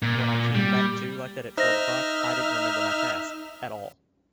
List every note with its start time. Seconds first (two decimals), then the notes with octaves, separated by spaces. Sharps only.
0.02 A#2
0.55 G3
1.57 D#4 C5 E5 F6 A#6